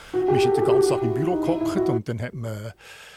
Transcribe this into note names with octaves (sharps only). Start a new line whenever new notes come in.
F#4
G4
A4
G4
F#4
E4
E4
D#4
E4
E4
F#4